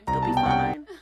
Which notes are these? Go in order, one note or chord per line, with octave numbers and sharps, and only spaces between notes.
C2 A#5
B2 A5
G5
C2 F#5
G5